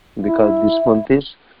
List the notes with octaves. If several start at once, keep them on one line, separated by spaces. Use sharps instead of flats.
E4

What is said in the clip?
because this month is